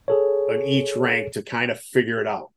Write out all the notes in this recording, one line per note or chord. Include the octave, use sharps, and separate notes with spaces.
G#4 A4 C#5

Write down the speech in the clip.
on each rank to kind of figure it out.